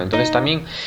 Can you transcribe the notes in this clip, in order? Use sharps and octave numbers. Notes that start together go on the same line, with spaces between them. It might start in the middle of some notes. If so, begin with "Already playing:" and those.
D#4